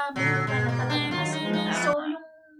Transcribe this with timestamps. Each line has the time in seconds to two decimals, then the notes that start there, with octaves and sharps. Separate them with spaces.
0.15 A#2 D3 F#3
0.47 G#2 B2 G#3
0.69 A#3
0.90 D4
1.11 D#3 F#3 F4
1.32 D#4
1.43 F3 G#3
1.53 D#4
1.74 B3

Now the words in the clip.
bumuga na talagang as in. Tama. So, yung